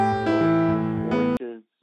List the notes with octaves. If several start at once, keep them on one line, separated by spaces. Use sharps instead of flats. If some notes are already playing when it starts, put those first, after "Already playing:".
Already playing: A2 G4
A2
E4
E3
A2
A2
B3